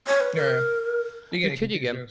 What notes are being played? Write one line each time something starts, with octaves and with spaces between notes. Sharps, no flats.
C#5
B4
A#4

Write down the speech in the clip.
Ja, ja. Igen, Úgyhogy igen.